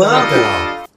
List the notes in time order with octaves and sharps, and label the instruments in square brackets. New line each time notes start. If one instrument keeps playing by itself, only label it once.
[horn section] G3 D4 F4 A4 D#5